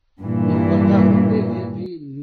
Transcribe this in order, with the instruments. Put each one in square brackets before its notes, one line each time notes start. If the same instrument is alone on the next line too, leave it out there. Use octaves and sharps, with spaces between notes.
[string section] G2 A#2 E3